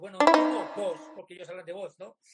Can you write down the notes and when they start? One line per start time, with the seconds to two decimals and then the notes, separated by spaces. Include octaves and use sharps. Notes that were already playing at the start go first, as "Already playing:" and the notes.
0.20 D4
0.27 E4
0.34 D#4